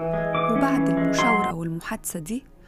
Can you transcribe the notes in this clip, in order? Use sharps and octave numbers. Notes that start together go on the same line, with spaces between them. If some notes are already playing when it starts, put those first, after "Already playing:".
Already playing: E3
G#3
E3 D6
C#4
E3
G#3
F#3 C6